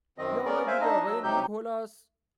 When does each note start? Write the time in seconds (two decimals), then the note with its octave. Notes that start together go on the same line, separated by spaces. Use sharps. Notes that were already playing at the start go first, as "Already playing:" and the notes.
0.18 F#2 D#3 C4 D#5
0.45 B3 C#4 G#4 A#4 D5
0.67 C5 E5 F5 G#5
0.81 D4 D#4 D#5
1.07 F#3 E6
1.23 C3 F#3 D#4 G4 G6